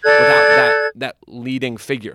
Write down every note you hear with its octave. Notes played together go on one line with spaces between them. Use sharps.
A4 D5 F#6 G#6